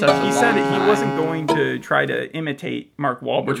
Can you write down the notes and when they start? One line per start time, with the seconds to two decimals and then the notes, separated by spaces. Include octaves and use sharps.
0.08 C#3 D5 E5 F#5
1.49 E4 A#4 G#5